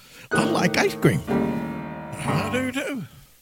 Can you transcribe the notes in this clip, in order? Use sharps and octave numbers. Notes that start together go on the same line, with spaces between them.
A2 D#3 A#3 D#6 F#6
A1 D#2 C#3 G3
D2 G2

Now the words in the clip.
I like ice cream. I do too.